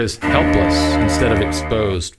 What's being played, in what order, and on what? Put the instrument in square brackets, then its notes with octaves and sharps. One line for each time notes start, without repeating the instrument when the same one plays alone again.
[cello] D#2 [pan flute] D4